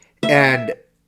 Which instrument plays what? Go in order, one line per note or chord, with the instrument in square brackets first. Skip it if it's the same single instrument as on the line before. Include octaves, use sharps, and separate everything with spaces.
[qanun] E5